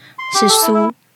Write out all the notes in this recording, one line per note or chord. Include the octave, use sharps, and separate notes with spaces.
C6
G4
A4
E4
E4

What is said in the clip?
是苏。